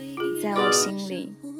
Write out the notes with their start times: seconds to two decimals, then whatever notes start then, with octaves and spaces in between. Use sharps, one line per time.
0.17 F4 G#4
0.56 B2 G#4 D5 F#5 C6 D6 F6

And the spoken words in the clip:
在我心里。